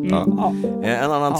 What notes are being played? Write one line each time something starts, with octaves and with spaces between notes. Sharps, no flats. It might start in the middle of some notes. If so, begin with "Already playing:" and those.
Already playing: D3
G3
A#3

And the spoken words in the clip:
Mm, Ja. ja. Eh, En annan Ja.